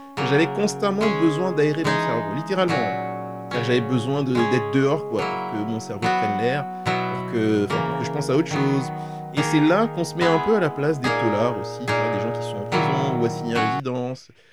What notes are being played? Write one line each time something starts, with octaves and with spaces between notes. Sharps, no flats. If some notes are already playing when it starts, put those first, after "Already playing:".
Already playing: C#4
C#3 F#3 A#3
G#3 C#4 G#4
E3 G#3 D#4 G#4
A#2 F#3 C#4 F#4
C#3 F#3 C#4
G#3 C#4 G#4
F#3 A#3 E4
F#3 B3 F#4
B2 F#3 B3 E4
C#3 E3 A#3
D#3 F#3 B3
D#3 A#3 D#4 G#4
G#3 B3 E4 G#4
A#2 A#3 D#4 G#4
A#2 A#3 D#4 G#4
D#3 F#3 A#3 E4
F#3 C#4 F#4